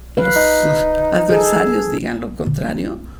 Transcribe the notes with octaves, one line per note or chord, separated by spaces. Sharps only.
B4 F5
D#4
G#4 A4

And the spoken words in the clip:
los adversarios digan lo contrario,